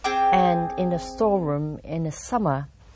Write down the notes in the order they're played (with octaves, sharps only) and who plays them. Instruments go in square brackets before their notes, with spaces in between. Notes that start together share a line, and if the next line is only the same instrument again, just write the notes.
[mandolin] C4 G#4 G5 D6